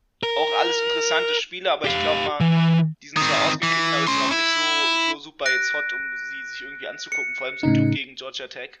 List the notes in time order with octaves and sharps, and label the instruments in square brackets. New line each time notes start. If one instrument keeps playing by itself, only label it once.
[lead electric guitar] A#4
G4 F5
E3
[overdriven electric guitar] D#3 C4
E3
C#4 C6
E4
[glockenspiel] F#6 A#6 D7
C#7
[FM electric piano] A2 C#3 D#4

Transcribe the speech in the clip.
auch alles interessante Spiele, aber ich glaube mal, die sind zwar ausgeglichen, aber die sind auch nicht so, so super jetzt hot, um sie sich irgendwie anzugucken. Vor allem sind Duke gegen Georgia Tech.